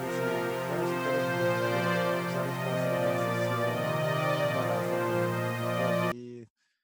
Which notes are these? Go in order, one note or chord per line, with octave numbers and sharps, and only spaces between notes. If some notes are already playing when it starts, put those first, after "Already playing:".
Already playing: C3 F3 A#4
C3 F3
C5
A#2 F3 C5
D5
C3 F3
D#5
A#2 F3 D5
D5
C3 D#3 D#5
D5
A#2 F3
C5
A#2 F3 D#5
D5